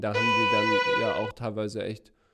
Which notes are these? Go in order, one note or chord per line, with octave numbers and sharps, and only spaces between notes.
B4